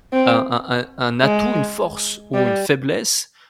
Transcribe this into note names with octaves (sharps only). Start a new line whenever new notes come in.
C4
G#3
G3